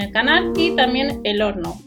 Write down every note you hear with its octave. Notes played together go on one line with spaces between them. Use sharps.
A#3
F4
F4
G4